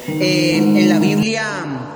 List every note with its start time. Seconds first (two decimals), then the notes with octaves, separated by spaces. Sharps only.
0.08 D#3
0.55 G#2
1.01 D#3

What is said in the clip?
eh, en la Biblia